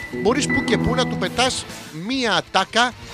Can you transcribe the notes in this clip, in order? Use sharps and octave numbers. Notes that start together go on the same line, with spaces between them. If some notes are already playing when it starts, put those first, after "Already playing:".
Already playing: B6
B2
E2
E2 B6
E2
B3